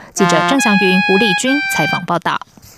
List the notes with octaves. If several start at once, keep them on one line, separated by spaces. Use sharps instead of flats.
F3
G#5
G5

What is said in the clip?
记者郑祥云、胡丽君采访报道。